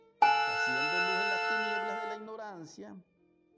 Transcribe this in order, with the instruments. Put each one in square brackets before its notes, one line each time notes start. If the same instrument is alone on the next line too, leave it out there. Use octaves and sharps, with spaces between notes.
[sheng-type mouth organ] A4 F5 [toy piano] G#5 [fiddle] E6 [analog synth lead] F#6